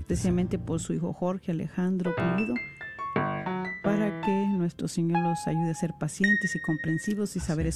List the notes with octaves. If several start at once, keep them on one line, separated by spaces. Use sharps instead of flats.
A#1 F#2 A#2 D#3
B4
C2
E7
C7
A6
C#6
G1
F#3
B6
E3
A5
G#5
A#6